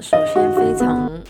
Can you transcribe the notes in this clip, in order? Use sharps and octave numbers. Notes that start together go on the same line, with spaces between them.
D#5
F#4
F#4
B3